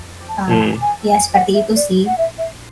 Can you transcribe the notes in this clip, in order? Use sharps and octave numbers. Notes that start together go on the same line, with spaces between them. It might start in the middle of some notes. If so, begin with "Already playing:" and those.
A5
A5
G#5
G#5
F#5
E5
D5
F#5
E5
E5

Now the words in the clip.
Uh, hmm. Ya seperti itu sih.